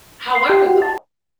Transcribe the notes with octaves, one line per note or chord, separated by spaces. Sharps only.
C6
G4
F#4
A5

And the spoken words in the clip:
However, though,